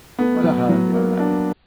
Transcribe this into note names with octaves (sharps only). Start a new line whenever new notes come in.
A3 B3
F#3
F#3
A#3
D4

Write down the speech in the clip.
ولا خالا لأولادك